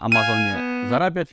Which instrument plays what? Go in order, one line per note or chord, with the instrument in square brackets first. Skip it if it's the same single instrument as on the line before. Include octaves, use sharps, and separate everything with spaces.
[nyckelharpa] F5 G#5 [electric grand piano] D#7
[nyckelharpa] B3